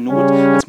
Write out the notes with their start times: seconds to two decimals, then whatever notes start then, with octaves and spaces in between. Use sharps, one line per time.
0.10 C#3 G3 C#4